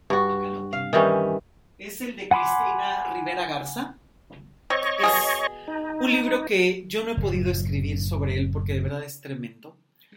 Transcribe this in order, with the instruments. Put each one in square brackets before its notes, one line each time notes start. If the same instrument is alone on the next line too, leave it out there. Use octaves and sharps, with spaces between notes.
[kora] G2 F#4
F5
D#3 E3 G3 C#4
[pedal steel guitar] F#5 G#5 B5 C6 D6
[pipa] C4 [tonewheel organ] C#5 D#5 C#6
[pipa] B2 G3 G#4
[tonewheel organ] D#4
[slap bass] F#1 A2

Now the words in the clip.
Acá lo tengo. Es el de Cristina Rivera Garza. Es un libro que yo no he podido escribir sobre él porque de verdad es tremendo.